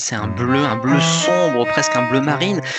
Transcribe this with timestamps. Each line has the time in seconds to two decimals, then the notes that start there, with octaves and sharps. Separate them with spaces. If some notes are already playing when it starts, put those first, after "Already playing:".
0.17 F#2
0.47 C4
0.86 E3
1.22 D#4
1.64 D#4
2.27 C3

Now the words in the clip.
C'est un bleu, un bleu sombre, presque un bleu marine.